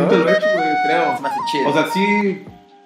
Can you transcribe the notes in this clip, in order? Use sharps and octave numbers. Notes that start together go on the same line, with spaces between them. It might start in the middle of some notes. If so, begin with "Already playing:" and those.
A#4
D#5
D#5
F#5
A#5
G#5
C6
A#5
A#5